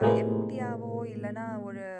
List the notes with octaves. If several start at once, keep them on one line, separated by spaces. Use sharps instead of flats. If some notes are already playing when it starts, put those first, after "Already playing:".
A2 C3 F3 G#3 A#3 B3